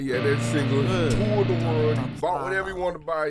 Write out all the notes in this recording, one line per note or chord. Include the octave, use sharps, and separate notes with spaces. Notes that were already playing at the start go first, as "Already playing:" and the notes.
A#2 D3